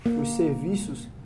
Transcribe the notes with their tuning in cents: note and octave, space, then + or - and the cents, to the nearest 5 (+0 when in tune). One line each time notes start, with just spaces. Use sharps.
A#3 +5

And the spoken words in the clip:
os serviços